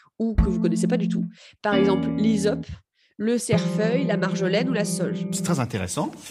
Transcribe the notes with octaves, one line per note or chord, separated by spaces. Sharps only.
F3 A3
E2 A#3 C#4 D5
E3 F3 G3 C5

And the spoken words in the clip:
ou que vous connaissez pas du tout. Par exemple, l'hysope, le cerfeuil, la marjolaine ou la sauge. C'est très intéressant.